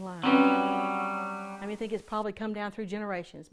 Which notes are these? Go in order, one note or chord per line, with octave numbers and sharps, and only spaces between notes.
F#3 G3 C4 C#4 B4